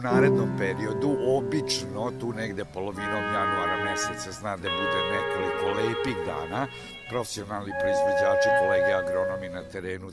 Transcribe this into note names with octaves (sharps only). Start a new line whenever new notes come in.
C3 F3 G3
D#4 G#4
G#4 A#4 C#5
C#5 G#5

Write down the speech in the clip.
narednom periodu, obično tu negde polovinom januara meseca zna da bude nekoliko lepih dana, profesionalni proizvođači, kolege agronomi na terenu